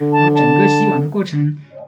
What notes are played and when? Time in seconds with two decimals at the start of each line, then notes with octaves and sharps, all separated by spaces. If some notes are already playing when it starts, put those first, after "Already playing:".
Already playing: D3
0.13 A5
0.35 A5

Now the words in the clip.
然后整个洗碗的过程